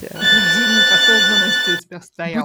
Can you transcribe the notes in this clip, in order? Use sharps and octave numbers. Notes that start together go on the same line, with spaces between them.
F#6 A6